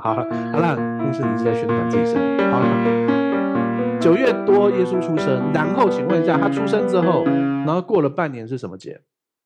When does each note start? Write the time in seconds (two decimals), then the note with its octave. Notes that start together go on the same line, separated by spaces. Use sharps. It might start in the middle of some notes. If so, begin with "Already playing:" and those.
0.07 E4
0.31 A#2
0.54 A#3
0.77 A#2
0.99 E4
1.23 A#2
1.46 A#3
1.69 A#2
1.93 A#3
2.16 C#4
2.39 G3
2.62 A#2
2.85 A#3
3.08 C#4
3.32 G3
3.55 A#2
3.79 B3
4.01 E4
4.24 G3
4.48 B2
4.71 B3
4.93 E4
5.17 G3
5.40 B2
5.64 G3
5.87 B3
6.10 E3
6.34 C#3
6.57 G3
6.79 B3
7.02 E3
7.26 C#3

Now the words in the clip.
好了，好了，牧师你一直在宣传自己生日。好了，九月多耶稣出生，然后请问一下，他出生之后，然后过了半年是什么节？